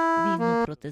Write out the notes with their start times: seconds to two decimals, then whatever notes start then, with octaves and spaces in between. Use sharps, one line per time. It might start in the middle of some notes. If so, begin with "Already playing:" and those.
Already playing: E4
0.39 A#3